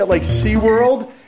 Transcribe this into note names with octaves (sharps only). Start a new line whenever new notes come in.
E2
A#2
C#2
A3
A#6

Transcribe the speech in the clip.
at like SeaWorld.